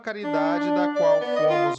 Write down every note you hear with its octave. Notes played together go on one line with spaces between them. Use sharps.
D4
D4
D5
B3
D#5
F4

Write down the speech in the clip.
caridade da qual fomos